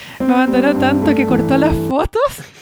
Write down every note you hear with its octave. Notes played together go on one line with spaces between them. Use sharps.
C4
G3
G2
A3
E3
E4